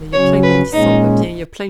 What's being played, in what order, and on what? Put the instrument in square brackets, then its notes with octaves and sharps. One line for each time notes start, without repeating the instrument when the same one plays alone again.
[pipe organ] C#3 F#3 C#4 [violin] C#5
[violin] B4
[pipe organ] A#2 G#3 C#4 [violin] D#4